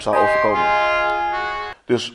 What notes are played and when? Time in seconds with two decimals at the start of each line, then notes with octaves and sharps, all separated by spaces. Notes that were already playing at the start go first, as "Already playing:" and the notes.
0.13 G4 D#5 G#5 C6
0.54 F4 G#4
1.33 F#4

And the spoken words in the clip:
zou overkomen. Dus